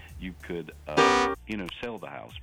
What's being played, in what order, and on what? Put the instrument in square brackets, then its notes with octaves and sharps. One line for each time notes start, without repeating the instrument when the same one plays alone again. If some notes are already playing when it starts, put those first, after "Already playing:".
[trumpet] B3 [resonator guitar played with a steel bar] C#4 G4 A#4